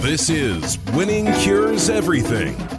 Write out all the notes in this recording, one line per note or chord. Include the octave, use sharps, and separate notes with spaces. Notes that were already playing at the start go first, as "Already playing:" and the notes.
B3 D4 E4 F#4 G4 F#5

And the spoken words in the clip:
This is Winning Cures Everything.